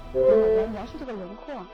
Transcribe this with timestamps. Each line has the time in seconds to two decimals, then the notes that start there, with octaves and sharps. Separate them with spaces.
0.15 C3
0.23 C4
0.31 A3